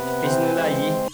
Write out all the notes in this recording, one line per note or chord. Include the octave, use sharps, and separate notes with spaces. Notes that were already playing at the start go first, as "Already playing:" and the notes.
Already playing: C3 B3 B4
E3 C4 C5
G#3